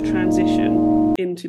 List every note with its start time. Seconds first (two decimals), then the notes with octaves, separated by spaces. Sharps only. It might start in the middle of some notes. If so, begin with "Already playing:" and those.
Already playing: A#2 G#3 D#4
0.25 F4